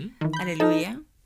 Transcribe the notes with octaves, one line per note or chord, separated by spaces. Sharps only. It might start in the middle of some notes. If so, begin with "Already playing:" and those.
D#3 E3
B5 G6
D#4 A4